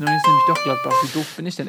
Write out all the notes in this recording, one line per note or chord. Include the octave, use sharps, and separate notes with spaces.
G#5
C5
D5
C5